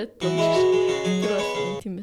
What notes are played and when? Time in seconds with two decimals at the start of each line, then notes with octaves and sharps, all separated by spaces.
0.22 E3 F#4
0.38 G#3 E4
0.54 B2 F#4
0.72 G#3
0.88 C#3 F#4
1.05 F#3 G#4
1.22 G#3 C#5
1.38 B3 C#5
1.55 C#3